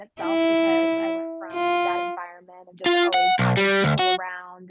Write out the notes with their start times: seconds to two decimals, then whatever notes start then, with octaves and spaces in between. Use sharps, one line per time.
0.22 E4
1.53 F4
2.86 F4
3.14 F#5
3.39 B1
3.57 G3
3.84 D2
3.99 F#4